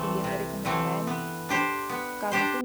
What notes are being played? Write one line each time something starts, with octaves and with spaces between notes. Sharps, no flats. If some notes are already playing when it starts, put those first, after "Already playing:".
Already playing: E3 A3 C4
C3
E3 A3 C4
B3
D4 G4 C5
B3
D4 G4 C5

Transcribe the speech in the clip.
tiga hari kemarin kami tuh